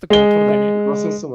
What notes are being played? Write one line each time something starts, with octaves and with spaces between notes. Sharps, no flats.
G#3 G7